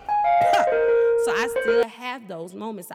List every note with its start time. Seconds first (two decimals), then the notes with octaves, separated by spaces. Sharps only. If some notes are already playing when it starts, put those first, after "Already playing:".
0.09 G#5
0.24 F5
0.41 D#5
0.67 C5
0.72 A#4
0.88 A#4
1.56 C5
1.68 A#4